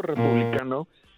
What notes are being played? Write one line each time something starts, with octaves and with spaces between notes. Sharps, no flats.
A#2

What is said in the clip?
republicano